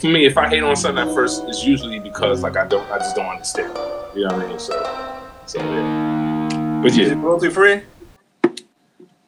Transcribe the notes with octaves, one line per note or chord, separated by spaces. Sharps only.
D2 A#3 G5
G#2 F#3 E4
D#4 E4 G4 B4 C#5 F#5
C2
D#5
F#2 C#3 C4 F#4
G4
F#5
F4
D5
A#3
E5
C4
D#3 A#3